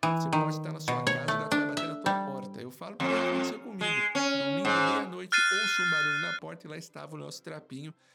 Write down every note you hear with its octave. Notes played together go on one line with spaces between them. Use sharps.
E3
D#3
B2
C#5
A3
D4
E5
G3
F2
G#3
C#4
G#2
F6 F#6 A6 C7 D#7